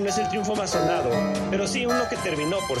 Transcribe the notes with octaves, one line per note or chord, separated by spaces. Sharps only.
G4 F#5
B3 D#4 F4 G#4 A4 C5
C2 D3 D#5 B5
D5 E5 F5 G#5 D6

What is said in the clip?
no es el triunfo más sonado, pero sí uno que terminó por